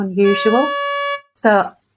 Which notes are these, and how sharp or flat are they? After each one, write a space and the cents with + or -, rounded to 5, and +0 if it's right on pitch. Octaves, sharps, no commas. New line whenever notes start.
C#5 +40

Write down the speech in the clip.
unusual. So,